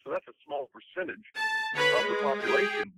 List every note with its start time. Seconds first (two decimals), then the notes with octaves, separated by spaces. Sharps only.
1.36 A5
1.73 D3 B4 C#5 B5
2.02 G#3
2.43 G4 G#4 G5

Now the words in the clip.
So that's a small percentage of the population.